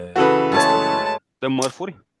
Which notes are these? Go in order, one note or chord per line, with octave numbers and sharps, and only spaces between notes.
C#3 E3 F#4 A4 B4
G#3 A3 C#5 A5